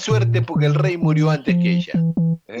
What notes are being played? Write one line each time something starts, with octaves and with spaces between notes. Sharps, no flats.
A#2
D3
D#3
F3
E3
E3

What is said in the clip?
suerte porque el rey murió antes que ella. ¿eh?